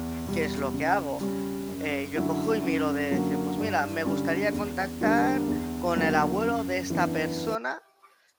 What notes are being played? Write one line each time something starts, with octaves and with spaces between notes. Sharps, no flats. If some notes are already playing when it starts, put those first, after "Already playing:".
Already playing: E2
B2 G3
C#3
G3 C#4
F#2
D3 F#3 C#4 E4
F#2
D3 F#3 A#3
G2
D3 G3 C#4
E2
D3 G3 A#3 D4
E2
D3 F#3 A#3
F#2
E3 B3 D4